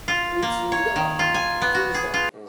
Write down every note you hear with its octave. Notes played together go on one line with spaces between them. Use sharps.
F4
A#3
C#5
D#3
F4
G#5
B3
F#4
G#4
F4